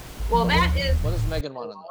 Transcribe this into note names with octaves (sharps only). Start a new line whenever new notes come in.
A1
F3
D#2
D#2
D1
A2
E1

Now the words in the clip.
well, So that what does, is what does Megan want to know?